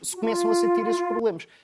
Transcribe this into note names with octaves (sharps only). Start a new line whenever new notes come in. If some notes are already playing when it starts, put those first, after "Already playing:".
F#4
F4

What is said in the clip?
se começam a sentir esses problemas.